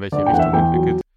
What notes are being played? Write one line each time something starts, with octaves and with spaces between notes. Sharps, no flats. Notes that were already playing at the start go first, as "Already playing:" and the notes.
D3 D5
G5
E2 F#5
E5
E2 G5
F#3